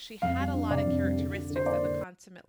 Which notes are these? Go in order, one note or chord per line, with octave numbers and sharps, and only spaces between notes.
F2 F5
G3
D4
C3 D5
F2
G3
D3
F4
D3
C5
A#3 D5
D3